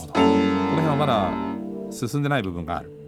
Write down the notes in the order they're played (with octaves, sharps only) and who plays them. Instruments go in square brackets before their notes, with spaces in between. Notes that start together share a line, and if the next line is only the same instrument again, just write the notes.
[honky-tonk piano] F#2 A4 F7 [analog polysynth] G3 A#3 E4